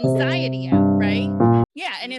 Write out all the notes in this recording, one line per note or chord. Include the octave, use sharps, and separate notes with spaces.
C3
G2
A#2